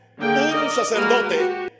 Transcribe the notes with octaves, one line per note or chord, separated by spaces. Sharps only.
D3 A#3 G#4 G5
A#4 D5 D#5
G#3 A#3 F#4 A#4 B4
F#4 G4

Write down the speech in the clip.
un sacerdote